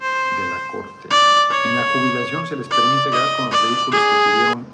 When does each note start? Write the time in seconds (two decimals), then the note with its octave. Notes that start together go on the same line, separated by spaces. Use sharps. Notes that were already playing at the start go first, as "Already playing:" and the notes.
Already playing: C5
1.10 D5
1.50 C#5
2.71 D5
3.12 D#5
3.52 D5
3.92 G#4